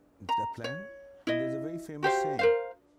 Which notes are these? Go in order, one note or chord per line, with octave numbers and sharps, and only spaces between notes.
A#5
C#5
E4 D#5
F#4 G4 C5 F5
A#4 C5 F5